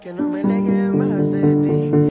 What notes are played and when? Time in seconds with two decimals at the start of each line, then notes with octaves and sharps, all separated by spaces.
0.19 D4
0.44 G3
0.68 G3
0.94 D3
1.18 D3
1.43 D3
1.69 D3
1.93 D3